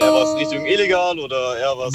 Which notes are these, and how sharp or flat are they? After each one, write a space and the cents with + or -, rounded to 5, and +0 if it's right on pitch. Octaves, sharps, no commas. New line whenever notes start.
D#4 +0 D6 +0